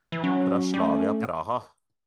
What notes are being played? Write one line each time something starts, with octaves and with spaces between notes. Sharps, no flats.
E3
F#3 C#4
G3
A3